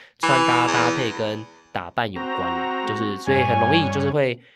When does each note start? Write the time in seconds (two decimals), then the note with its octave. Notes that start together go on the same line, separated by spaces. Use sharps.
0.23 E3
0.67 E2
2.16 C4 F#4 A#5
3.27 G2 C#5 G#5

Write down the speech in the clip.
穿搭搭配跟打扮有关啦，就是所以很容易就是会